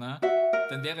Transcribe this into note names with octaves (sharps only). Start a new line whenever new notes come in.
F#4 E5
A#4